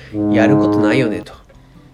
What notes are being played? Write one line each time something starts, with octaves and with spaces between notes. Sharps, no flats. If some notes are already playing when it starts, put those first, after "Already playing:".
G#2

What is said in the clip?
やることないよねと。